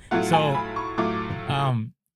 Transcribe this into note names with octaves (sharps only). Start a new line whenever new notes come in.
A2 F#3 A3 F4 F#5
G#5
B5
C#6
A2 F#3 A3 F4 D6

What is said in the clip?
So, um,